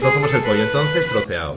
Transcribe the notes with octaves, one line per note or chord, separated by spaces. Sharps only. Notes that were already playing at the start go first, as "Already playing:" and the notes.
G#4
A4
B4